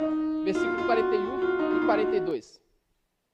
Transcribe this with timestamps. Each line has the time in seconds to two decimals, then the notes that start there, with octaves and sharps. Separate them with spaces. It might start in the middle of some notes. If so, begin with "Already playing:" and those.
Already playing: D#4
0.55 F4
0.66 F4
0.78 F4
0.90 F#4
1.25 F#4
1.42 F4
1.59 D#4
1.71 F4
1.82 F4
1.93 F#4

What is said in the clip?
Versículos 41 e 42.